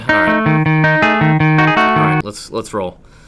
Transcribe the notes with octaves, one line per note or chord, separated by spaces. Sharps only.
D#4
A3
D#3
D#3
D#4
A3 G#4
D#3
D#3
D#4 F#4
G#4
A3 F#4
D#3